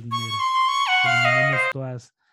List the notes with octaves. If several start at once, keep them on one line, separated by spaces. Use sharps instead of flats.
C#6
C6
C#6
F#5
F5
D#5
C5